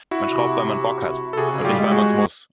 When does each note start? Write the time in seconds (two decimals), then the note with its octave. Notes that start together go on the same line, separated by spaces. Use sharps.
0.11 E4 F#4
0.29 C3
1.33 A4
1.37 C3 F#4 G#4
1.51 C#3
1.64 G3 F4 G4
1.78 G#3
1.91 F#4 G#4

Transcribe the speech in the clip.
Man schraubt, weil man Bock hat und nicht, weil man es muss.